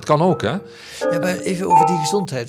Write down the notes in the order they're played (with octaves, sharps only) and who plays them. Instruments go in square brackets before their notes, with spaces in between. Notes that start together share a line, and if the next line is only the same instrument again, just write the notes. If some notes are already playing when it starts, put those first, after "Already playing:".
[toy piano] F4 A#4
D4 A4 C5 D5
A5
F4 A#4 G5 A#5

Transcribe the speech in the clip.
Dat kan ook, hè? Ja, maar even over die gezondheid.